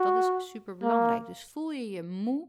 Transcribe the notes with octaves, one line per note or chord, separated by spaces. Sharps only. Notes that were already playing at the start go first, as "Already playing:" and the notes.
Already playing: F#4
A#3